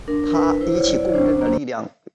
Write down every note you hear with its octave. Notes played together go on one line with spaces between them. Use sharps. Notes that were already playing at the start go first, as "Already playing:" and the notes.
D4 A#4
D4 B4
E4 C5
C#5
F#3 D5
D4 C5
A#3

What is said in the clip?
他一起共振的力量